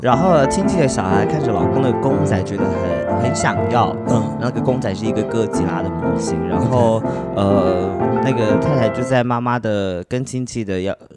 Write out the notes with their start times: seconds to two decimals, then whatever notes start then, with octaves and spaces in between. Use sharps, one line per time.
0.12 D2 C3 F3 E5
0.29 D5
0.44 A4
0.61 D2 C3 G3
1.11 F2 E3 G3 A#3 G4
1.27 G4
1.43 F4
1.60 A2 F3 C4 G4
1.76 G4
1.92 A4
2.09 G2 D3 G3 C4
2.58 E2 C3 F3 A3 A#4
2.75 C5
2.91 D5
3.07 G2 F3 A3 F5
3.24 E5
3.40 F5
3.57 A2 F3 A#3 E5
4.06 E2 D3 A3 C4
4.55 E2 D3 A3
5.04 E2 C3 G3 C4 G4
5.29 A#4
5.53 F2 C3 E3 A4
5.78 E5
6.02 E2 E3 A3 C4 A#4
6.27 G4
6.52 E2 D3 A3 C4 A4
7.01 C2 C3 F3 C4
7.50 E2 C3 G3 G4
7.66 F4
7.83 G4
8.00 A#2 A3 C4 G4
8.16 A4
8.32 A4
8.41 C5
8.49 F2 C3 E3 A#4
8.65 C5
8.81 E5
8.98 C4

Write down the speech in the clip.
然后呢亲戚的小孩看着老公的公仔，觉得很很想要。嗯。那个公仔是一个哥吉拉的模型，然后呃，那个太太就在妈妈的跟亲戚的要